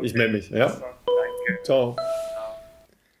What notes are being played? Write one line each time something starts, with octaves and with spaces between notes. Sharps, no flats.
D#7
B4
E5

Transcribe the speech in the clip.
Ich melde mich. Ja? Super, Danke. Ciao. Ciao.